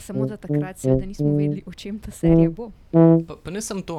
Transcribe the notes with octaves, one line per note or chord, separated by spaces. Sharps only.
C3
D3
C3
D3
E3
E3